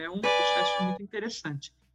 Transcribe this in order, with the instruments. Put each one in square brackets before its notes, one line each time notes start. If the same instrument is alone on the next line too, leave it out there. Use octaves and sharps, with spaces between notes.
[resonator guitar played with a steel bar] B4 [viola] D5 [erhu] G#5